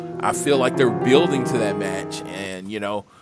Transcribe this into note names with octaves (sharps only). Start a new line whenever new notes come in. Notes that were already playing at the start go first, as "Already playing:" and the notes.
Already playing: E2 F4
B2
F3 F4
F3 E4
C#3 F4
F#4
E2
G4
F#2 G4
D#3
G#4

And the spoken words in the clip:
I feel like they're building to that match, and you know